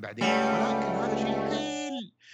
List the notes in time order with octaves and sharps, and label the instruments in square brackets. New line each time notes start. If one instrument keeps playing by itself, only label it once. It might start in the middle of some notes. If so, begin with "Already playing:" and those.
[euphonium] C#2 [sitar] G2 G3 [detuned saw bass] A3 [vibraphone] C#5 F#5 G#5